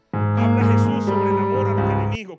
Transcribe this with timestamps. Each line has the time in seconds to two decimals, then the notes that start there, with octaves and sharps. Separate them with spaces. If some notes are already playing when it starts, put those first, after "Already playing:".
0.14 G#2
0.37 A#3
0.61 G#2
0.84 G#2
1.07 G3
1.30 G3
1.54 G#2
1.78 C#2